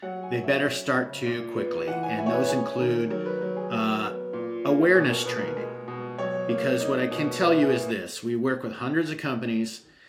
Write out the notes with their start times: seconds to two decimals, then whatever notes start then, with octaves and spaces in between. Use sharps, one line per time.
0.02 F#3 F#5
0.23 G#5
0.33 F#3
0.44 E5
0.64 C#4
0.95 C#3
1.26 A#2
1.57 B3
1.87 E3 F#5
2.03 G#5
2.18 E4 G#5
2.26 C#5
2.34 B4
2.48 C#4 G#4
2.80 D#3 A#4
3.10 F#3 A#4
3.26 B4
3.41 F#3
3.57 G#4
3.72 F#3 A#4
4.03 B3
4.33 A#2
4.65 A#3
4.95 B2 G#4
5.11 A#4
5.26 B2 B4
5.41 A#4
5.57 G#3
5.88 B2
6.18 F#3 C#5
6.49 A#3
6.80 D#4
7.11 B2
7.42 E4 B4
7.62 G#4
7.73 A#3